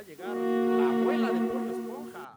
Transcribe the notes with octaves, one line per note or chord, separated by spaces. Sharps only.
A#3 F#4